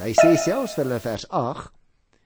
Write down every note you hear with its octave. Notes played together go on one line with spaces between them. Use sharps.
D#5 E5 E6 F6 A6 D#7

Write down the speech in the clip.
Hy sê selfs vir hulle vers 8: